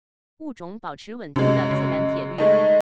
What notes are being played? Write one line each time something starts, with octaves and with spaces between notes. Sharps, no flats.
F#2 C3 G#3
C#3
G#3 A3 D#4